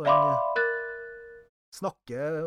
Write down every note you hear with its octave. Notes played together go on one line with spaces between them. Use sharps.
D5 E5 F5 B5 C6 D6
A#4 F#6 A6